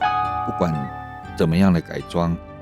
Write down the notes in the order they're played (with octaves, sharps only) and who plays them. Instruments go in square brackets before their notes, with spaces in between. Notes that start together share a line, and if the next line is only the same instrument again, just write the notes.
[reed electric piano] F#5 G#5 D#6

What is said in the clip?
不管怎么样的改装，